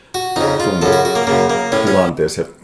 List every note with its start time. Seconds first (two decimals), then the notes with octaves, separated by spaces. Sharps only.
0.14 F#4
0.36 F2 C#3 D#4
0.60 F4
0.82 F#2 C#3 A4
0.93 F#4
1.05 F#4
1.15 A#3
1.27 F#2 C#3 A#3
1.50 A#3
1.72 A2 C#4
1.87 C#4